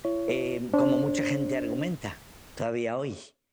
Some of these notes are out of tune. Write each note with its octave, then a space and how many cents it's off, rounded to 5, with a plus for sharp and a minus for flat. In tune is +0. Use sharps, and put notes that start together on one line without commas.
E4 +35 C#5 +10
D4 -20 C5 +30